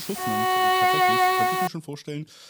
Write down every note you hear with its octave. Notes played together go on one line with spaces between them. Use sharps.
F#4